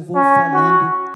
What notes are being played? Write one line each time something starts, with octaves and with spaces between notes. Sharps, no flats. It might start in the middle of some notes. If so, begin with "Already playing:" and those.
C#4
F#4